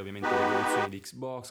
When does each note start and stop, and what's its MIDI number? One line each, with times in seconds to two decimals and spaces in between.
0.23 0.85 56
0.23 0.85 59
0.23 0.85 63
0.23 0.85 66
0.23 0.85 67
0.23 0.85 71